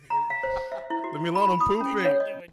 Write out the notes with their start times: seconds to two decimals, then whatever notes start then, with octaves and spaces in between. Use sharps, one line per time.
0.10 A#5
0.30 F5
0.43 C5
0.72 E5
0.90 E4
1.04 F#4
1.35 B5
1.60 D#6
1.80 C#4
2.05 C#5
2.20 D#5